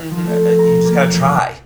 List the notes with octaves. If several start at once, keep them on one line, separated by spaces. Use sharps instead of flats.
F3
A3
A6
A#5
A#3
E1
D6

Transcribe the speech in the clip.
Mhm. Uh, you just got to try.